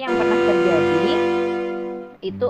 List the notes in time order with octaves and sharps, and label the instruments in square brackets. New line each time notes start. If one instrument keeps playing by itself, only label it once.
[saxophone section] G3 B3 F4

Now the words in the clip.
yang pernah terjadi, itu